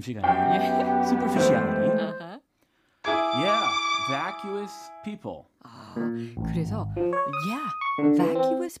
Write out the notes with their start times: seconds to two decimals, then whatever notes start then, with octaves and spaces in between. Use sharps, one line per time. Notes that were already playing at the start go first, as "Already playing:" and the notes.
0.24 F#2 B3 G4 G5
1.36 E3 G#3 A3 C5
3.05 E4 G#4 D6 G#6
5.96 A#2
6.37 A1
6.65 G#1
6.96 F3
7.13 C#5
7.33 D#6
7.81 C#6
7.98 D3
8.19 E3
8.35 C4